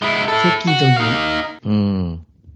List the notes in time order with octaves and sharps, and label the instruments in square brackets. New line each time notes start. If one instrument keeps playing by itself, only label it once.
[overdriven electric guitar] G#3 E4
E4 A4
F#4
D#4 F5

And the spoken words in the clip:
適度に、うん。